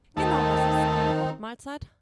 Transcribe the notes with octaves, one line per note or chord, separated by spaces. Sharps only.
D#2 D#3 A3 C4 D#4